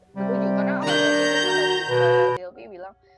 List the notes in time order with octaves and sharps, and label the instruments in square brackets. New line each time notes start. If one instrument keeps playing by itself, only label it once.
[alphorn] C3 [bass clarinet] G3
[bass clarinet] D#3 [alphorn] D4 [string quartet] A#5 G6
[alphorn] F#4
[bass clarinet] B2 [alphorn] B4